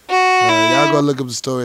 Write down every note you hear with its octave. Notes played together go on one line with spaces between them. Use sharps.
F#4
E4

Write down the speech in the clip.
Uh, y'all go look up the story.